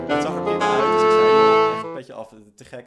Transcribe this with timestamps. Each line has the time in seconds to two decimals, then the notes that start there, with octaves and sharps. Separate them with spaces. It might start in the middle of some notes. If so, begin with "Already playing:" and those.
Already playing: E2 C3
0.09 D3 D4
0.26 F2 D3 F3
0.44 G#3 G#4
0.61 G#3 G#4
0.78 G#2 F3 A3 A4
1.30 A2 E3
1.82 E3